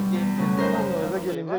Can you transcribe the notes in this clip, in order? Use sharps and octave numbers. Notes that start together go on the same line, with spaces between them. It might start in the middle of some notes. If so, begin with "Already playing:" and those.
Already playing: B2 G3
E2
C#3 F#3 A3
F#2 A#4 C5